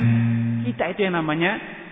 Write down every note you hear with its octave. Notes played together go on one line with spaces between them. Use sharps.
A#2